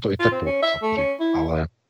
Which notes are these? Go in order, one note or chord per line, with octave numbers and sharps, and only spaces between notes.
F4
C4
C#4
E5
A3
C#4
E4